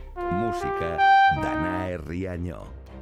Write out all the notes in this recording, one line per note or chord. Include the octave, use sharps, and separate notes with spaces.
F4
G4
G5
D#4